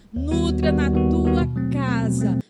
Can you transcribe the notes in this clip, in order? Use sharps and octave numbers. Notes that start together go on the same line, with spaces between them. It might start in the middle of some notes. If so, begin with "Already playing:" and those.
D#2
D#3 G3 B3 F#4
D#2
D#3 G3 B3 F#4
D#2
D#3 G3 B3 F#4
D#2
D#3 G3 B3 F#4
B2
F#3 A3 C4
B2
F#3 A3 C4
B2
F#3 A3 C4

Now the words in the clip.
Nutra na tua casa